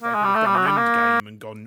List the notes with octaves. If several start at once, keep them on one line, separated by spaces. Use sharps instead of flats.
A#3
G#3
G3
A3
G3
F#3
G3
A#3